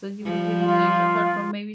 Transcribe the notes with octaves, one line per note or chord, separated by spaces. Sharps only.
F3 G3
F4